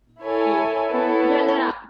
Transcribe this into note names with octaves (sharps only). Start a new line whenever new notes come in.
E4 A4 C#5 G#5
B3 E4 A4 C#5